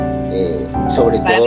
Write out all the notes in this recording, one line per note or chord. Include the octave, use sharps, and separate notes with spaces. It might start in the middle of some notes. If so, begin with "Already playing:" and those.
Already playing: D2 C3 F#3 D5 F#5
D2 C3 F#3 G5
F#5
E5 G5